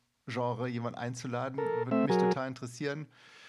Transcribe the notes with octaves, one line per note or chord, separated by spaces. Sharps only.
A4 A#4
A3 C4 E5
F#3 G#4 A#4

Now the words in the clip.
Genre jemand einzuladen, würde mich total interessieren.